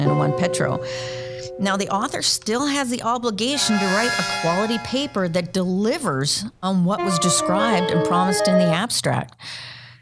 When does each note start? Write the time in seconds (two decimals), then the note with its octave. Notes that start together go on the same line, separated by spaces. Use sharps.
0.05 F#4 C5
3.54 G3 F5 G#5
6.98 F4
7.10 D5
7.24 D5
7.38 D#4
7.59 C#5
7.71 A4
7.93 D#4
8.14 G#5
8.28 G#4
8.39 D#5
8.53 D#5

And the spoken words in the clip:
in OnePetro. Now, the author still has the obligation to write a quality paper that delivers on what was described and promised in the abstract.